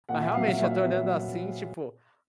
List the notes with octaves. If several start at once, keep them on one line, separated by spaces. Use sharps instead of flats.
A#2 F#5
E5
F#3 B3 F5
F5
A#2 E5
F#3 B3